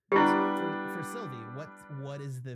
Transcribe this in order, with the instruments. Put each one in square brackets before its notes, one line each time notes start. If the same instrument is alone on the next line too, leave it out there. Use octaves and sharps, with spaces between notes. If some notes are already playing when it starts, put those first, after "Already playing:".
[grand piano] G3 B3 D4 [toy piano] E4 G4